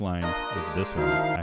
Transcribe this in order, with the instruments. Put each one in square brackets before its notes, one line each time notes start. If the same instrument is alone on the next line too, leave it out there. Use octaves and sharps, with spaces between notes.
[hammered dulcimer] D4 F4 A#4 [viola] D#5
[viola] G#3 G4
[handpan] D#3 E4 [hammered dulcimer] F3 D#4 [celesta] F#4 [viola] F5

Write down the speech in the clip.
line was this one. I